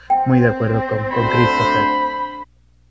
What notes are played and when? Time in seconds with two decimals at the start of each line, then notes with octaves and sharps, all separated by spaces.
0.10 C4 G5
1.11 D2 D3 C5 B5